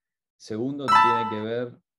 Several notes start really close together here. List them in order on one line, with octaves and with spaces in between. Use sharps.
E6 B5 A5